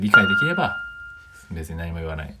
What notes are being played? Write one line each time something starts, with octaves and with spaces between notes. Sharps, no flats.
F6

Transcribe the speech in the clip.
理解できれば、別に何も言わない。